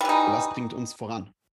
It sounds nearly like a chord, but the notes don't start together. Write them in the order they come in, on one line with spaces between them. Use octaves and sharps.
G3 E3 D#4